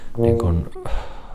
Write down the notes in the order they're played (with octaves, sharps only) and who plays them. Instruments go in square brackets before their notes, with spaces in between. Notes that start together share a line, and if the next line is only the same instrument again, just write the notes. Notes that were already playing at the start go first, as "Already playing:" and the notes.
[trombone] A#2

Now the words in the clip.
niin kuin,